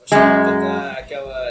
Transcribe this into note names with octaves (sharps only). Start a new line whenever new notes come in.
F#2 G#3